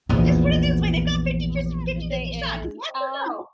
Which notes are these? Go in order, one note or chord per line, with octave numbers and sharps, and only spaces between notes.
A#1 E2